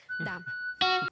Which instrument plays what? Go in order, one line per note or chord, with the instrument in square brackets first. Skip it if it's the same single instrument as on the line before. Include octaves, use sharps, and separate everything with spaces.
[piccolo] F#6
F#6
[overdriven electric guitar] F#4 [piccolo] F6